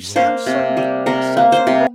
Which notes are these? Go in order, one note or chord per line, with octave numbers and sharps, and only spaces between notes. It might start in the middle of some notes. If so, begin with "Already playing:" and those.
A#3 C5
C3
G3
C3 A#4
A#3
C5
C3